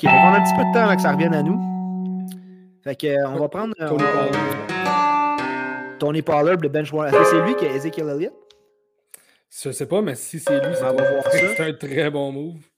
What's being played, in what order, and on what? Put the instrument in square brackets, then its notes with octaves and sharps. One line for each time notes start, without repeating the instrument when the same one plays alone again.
[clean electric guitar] F#3 E5 A5 [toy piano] G5
[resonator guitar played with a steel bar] G#3
G#2
F#3
D4
C3
[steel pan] G#4 C5 D5
[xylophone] C#5
C5
C#5
C#5
C7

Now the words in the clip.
Fait qu'on a un petit peu de temps avant que ça revienne à nous. Fait que, euh, on va prendre. Tony on- Pollard. on- Tony Pollard, le bench. Est-ce que c'est lui qui a Ezekiel Elliott? Je sais pas, mais si c'est lui, c'est Ben, c'est un très bon move.